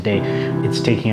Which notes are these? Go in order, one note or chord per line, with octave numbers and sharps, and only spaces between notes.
C3 E3 G3
C3 E3 G3